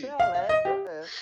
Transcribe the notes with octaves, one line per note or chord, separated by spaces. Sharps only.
F5
F5
D#5
G4